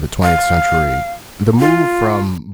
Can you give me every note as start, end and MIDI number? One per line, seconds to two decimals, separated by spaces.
0.23 1.12 77
1.59 2.20 65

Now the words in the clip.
the 20th century. The move from